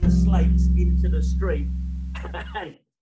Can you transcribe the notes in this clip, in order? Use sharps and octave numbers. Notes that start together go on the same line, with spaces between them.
C2 F3